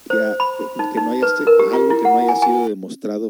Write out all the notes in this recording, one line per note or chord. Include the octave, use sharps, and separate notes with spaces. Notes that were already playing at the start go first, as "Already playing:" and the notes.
C5
B5
D#4
D#4
B4
A#4
G4
F4
E4
F#5
G#5
G#5